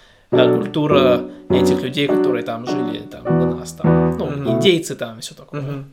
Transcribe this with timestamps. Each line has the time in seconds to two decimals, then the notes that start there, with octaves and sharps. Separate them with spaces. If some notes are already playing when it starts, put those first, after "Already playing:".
0.32 B2 F#3 D4 A4 D5
0.91 F#2 F#3 B3 D4
1.50 F#2 F#3 B3 D4
2.08 F#3 D4 F#4
2.67 F#3 D4 F#4
3.25 E2 E3 B3 F#4 D5
3.84 E2 E3 B3 F#4 D5
4.45 B2 A3 E4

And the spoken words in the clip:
э, Культура этих людей, которые там жили там до нас, там, ну, Мгм. индейцы там и все такое.